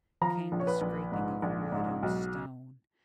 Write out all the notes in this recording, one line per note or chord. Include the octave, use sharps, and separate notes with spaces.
F3 A#5
A#1
C#5
B4
A#1
G#2
A#1
G#2
B1